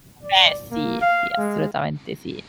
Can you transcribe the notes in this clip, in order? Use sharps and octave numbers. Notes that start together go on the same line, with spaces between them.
D5
A#3
F5
G#3